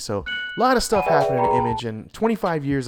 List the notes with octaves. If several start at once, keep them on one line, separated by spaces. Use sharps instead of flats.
F#6 C#7 F#7
F#5 G#5 B5 D#7
G#4 B4 D5 E5 G5
G#4 G5 A#5 B5
A5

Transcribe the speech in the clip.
So a lot of stuff happening in Image and 25 years.